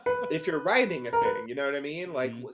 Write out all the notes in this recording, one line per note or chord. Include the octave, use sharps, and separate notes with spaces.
B4
A#4
B4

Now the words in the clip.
if you're writing a thing you know what i mean like Mhm.